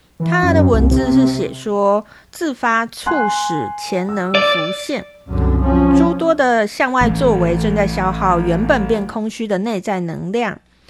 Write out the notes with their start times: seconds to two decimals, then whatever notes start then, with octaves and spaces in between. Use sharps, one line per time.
0.20 E3
0.43 F#2
0.74 C2
0.91 C3
3.06 G#5 C6 F#6
4.09 E6
4.35 D5
5.27 C2 F#2 D3
5.60 F3 C#4
7.01 A1 A3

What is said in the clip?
它的文字是写说：自发促使潜能浮现，诸多的向外作为正在消耗原本变空虚的内在能量。